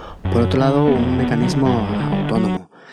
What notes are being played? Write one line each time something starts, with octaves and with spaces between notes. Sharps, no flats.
F#2
D3
B3
F2 A#3
B3
D3
F#3
G2 G3
G#3
D3
G3
F#3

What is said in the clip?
Por otro lado, un mecanismo autónomo,